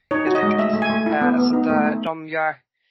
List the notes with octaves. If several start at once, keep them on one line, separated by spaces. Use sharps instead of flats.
D#4 C#5
F#4
D#5
G#3
A3 E5
A3
G#5
A3
E4
B3
B3
D#4
A3
A3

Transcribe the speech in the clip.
helt enkelt. Eh, så att eh, de gör